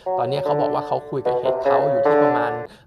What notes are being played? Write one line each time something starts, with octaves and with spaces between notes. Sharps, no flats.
F#3
D3
B2
C3
C#3
D3